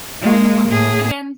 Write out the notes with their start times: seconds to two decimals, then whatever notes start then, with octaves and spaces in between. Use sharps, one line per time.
0.22 G#3 A#3
0.69 A2 G#4